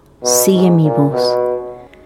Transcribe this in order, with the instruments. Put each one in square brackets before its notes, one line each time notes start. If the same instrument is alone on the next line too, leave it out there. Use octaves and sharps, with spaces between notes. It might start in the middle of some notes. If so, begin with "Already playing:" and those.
[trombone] B2
G#2
A#2
B2